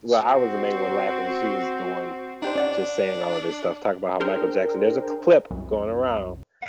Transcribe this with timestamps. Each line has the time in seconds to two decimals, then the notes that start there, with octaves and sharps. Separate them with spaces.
0.18 C4 F#4 C5
2.42 D4 D#4 G4 C5
2.56 C#4 D5 F#5
4.20 D4 G#4 A#4 C5 G5
5.51 C2 F#2